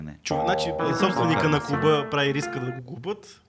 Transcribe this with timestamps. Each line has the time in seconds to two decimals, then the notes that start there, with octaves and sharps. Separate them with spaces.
0.31 D#2
0.80 E3
1.00 A#3
1.16 A#2
1.33 A#3
1.73 A3
2.43 F4